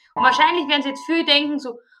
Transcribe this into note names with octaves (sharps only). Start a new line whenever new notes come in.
A5 B5 C6